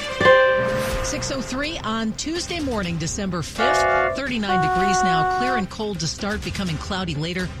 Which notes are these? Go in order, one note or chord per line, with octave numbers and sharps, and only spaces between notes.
C5 D5
F#4 B4 C5 D5 E5 F5 G#5 F6
F#4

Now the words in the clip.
603 on Tuesday morning, December 5th. 39 degrees now, clear and cold to start, becoming cloudy later.